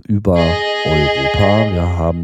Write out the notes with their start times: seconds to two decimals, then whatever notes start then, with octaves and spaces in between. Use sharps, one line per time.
0.36 G#4 D#5